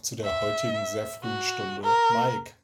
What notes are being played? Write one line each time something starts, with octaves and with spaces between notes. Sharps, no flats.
E5
F#4
A#4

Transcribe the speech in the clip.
zu der heutigen sehr frühen Stunde Mike.